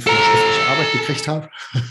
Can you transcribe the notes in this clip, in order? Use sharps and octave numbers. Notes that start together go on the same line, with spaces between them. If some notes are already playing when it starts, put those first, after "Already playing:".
A4 A#5